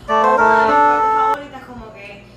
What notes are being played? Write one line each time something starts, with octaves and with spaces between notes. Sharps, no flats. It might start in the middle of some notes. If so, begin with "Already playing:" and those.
A3 D5
C5
A3 A#4
D4 A4